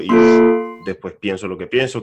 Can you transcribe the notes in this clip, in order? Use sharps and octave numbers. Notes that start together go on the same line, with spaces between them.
A#3 F4 A4 C6